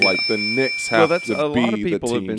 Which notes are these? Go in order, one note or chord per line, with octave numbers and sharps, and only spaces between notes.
D7